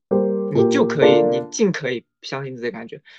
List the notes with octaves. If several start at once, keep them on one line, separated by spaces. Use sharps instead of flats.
G3 A#3 G4 C5
A#2 A#3 G4
D3 A#3 D4 F4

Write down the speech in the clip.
你就可以你尽可以相信自己的感觉。